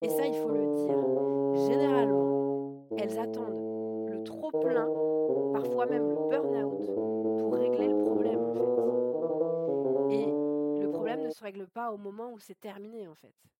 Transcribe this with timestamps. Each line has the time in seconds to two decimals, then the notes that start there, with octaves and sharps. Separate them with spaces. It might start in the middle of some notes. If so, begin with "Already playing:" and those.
0.02 E3
0.07 D#3
0.48 D3
0.88 C#3
1.02 C3
1.16 C#3
2.91 A2
4.53 D#3
4.63 E3
4.73 D#3
4.94 D#3
5.28 C3
5.35 C#3
5.62 B2
5.88 D3
6.15 D#3
6.43 C#3
6.70 G2
6.78 G#2
6.87 G2
6.96 A2
7.24 A2
7.51 B2
7.78 G#2
8.05 A2
8.15 G#2
8.23 A2
8.32 A#2
8.54 A#2
8.59 B2
8.77 A#2
8.86 B2
9.13 D#3
9.21 E3
9.29 D#3
9.40 E3
9.67 C#3
9.84 C3
9.94 C#3
10.21 D3
10.92 E3
11.02 D#3